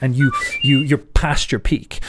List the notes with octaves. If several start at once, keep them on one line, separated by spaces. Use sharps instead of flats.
F#6
D6
B6
D7
F7